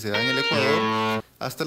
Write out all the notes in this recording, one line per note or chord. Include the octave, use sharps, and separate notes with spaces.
A#4
A2